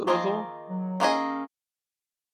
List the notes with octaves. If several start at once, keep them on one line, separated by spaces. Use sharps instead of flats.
D#3 F3 A#3 F4 G#4 D#5
F#3
D#3 A#3 C#4 F4 G#4 D#5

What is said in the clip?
oder so?